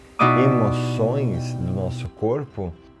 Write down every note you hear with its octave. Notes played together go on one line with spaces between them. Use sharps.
B2 D#4 E4 D5 D6 D#6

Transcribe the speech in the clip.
emoções do nosso corpo